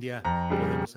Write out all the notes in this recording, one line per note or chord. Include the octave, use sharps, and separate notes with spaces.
F2 A#5
C#3 G3